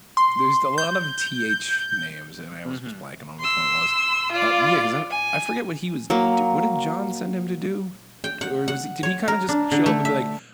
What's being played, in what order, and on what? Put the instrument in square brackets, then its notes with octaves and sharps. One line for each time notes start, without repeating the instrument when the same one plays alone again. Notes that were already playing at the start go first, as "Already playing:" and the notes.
[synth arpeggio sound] C6
G6
[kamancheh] C6 E6
F4 D5
G#5
[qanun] F#3 A#3
[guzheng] G5
F#5
F#5
C#5
A#4
D4
D3
A3
E5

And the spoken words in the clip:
there's a lot of th names, and I was just blanking on which one it was. Uh, yeah, because I, I forget what he was. Do- what did Jon send him to do? Or was he, did he kind of just show up and be like,